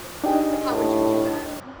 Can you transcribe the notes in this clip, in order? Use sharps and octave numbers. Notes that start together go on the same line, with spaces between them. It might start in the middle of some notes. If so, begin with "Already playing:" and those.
D4 D#4 G4 G#4 D#5 G5
A2